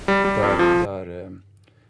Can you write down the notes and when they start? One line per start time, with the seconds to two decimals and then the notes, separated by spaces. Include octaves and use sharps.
0.08 G3
0.25 G3
0.43 F2
0.59 F3